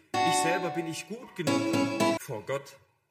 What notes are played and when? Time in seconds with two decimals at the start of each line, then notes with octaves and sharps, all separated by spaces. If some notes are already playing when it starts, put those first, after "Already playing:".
0.14 D4 F#4
1.47 C#4 E4
1.73 C#4 E4
2.00 C#4 E4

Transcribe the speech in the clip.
ich selber bin nicht gut genug vor Gott,